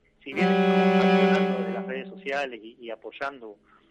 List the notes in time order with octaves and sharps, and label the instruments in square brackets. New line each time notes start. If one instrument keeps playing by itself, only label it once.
[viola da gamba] F#3 G3